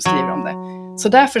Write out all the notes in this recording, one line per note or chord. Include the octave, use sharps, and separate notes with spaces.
F#3